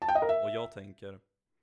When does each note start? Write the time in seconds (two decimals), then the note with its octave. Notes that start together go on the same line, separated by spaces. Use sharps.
0.02 A5
0.08 G5
0.15 D#5
0.22 A#4
0.29 E5